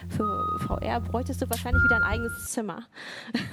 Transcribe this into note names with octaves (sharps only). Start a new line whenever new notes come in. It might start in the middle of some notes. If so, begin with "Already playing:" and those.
Already playing: F2
D#6
F2
F2 F6
E2
F2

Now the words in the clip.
für VR bräuchtest du wahrscheinlich wieder ein eigenes Zimmer.